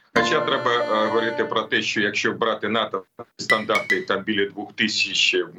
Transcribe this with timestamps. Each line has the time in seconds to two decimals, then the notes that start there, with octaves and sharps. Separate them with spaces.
0.16 A#3 B3 D4 F4
3.50 B6
3.75 C#7
3.90 B6